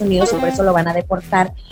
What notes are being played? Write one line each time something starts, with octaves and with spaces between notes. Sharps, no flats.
F#4
A#3
E3
C4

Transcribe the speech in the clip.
Unidos y por eso lo van a deportar.